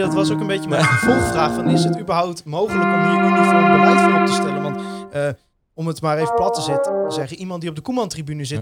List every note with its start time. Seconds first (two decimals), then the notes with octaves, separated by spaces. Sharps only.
0.04 D#3
0.82 C#6 D#6 F#6 G6 C7
1.03 A#1 A#2
1.66 E3 F3 F5
2.67 G3 F4
6.21 A#3
6.35 A#3
6.55 D#3
6.69 C#4
6.86 G3
7.03 D#3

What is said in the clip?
dat was ook een beetje mijn vervolgvraag. Van, is het überhaupt mogelijk om hier uniform beleid voor op te stellen? Want eh, om het maar even plat te zitten, zeggen, iemand die op de Koeman-tribune zit, Ja.